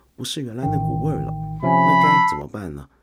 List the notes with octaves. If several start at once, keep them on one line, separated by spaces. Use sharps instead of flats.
A1 D#3 G5
C3 F3 C#4 E5 G#5 B5
A5 E6 C7